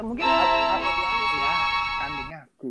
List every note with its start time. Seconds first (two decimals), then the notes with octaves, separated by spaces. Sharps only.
0.21 C4 E4 E5 A5 A#5 E6
0.80 G#5 A#5 C#6 E6